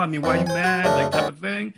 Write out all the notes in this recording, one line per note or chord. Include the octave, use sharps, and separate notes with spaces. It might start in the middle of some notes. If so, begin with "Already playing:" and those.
F2 E3 C4
C5 G#5
F#4 C6
F#2 C#3 A3 D4 A#4
D2 D3 D#3 C#4 C#5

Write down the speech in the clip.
I mean, why are you mad? Like type of thing.